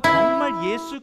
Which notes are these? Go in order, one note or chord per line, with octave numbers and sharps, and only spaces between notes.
E4